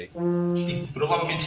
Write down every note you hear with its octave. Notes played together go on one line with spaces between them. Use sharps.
F3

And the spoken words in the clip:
aí. E provavelmente